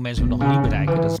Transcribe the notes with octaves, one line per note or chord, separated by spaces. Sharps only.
B2
C#3
D3
E3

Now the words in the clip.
mensen we nog niet bereiken, dat is